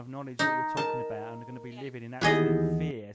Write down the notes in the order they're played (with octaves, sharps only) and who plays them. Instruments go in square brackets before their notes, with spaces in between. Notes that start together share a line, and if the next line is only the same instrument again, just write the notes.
[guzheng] D#4
[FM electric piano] A#4 [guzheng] A5
[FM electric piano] D#2 E3 [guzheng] B3 G#4 D#5 [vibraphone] D#4 E4 G4